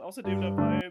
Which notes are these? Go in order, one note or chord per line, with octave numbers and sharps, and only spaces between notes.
G2
D3 A3 D4